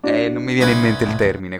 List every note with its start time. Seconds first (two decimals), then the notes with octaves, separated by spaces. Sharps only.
0.04 D4 E4 F#4
0.61 C2 C#4 B4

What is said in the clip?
Eh, non mi viene in mente il Ah. termine.